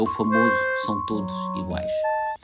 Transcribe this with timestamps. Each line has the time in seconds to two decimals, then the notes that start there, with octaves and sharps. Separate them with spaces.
0.06 C6 C#6
0.32 C5
1.10 F#3
1.70 D#5
2.04 A5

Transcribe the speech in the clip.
o famoso são todos iguais.